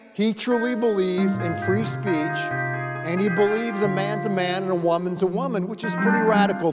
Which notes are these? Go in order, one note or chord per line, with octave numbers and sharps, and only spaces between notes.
D#4
G3 F4
A#2
G#4
G#2
G4
A#2
D3
C3 F4
D#4
D3
G#4
C3 G4
G#4
G#4
G#4
G4
F4
G4
D3
F3
F3 D#4
G3 C4
D4
F3
F4
G3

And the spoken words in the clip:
he truly believes in free speech and he believes a man's a man and a woman's a woman, which is pretty radical